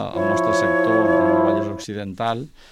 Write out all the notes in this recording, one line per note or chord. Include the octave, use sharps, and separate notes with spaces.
F3 E4 C#5